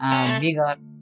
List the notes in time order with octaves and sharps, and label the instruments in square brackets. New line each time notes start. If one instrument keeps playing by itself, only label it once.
[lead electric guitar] C#4
A3